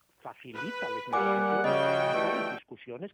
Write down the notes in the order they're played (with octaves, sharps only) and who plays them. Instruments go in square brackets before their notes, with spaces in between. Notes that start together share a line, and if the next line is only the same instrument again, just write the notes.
[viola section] B4
[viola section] G3 [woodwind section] A#3 D5 F#5 [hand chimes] G#5 D6
[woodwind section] C#3 [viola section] F3 F#4 G5 [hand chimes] D#5
[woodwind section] E3 G3 A3